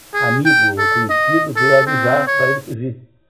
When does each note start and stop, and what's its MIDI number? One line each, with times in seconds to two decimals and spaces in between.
0.14 0.37 68
0.46 0.68 79
0.78 1.04 69
1.10 1.44 75
1.56 1.82 69
1.87 2.23 60
2.27 2.55 73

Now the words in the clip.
amigo ou conhecido, veio avisar para ele fugir.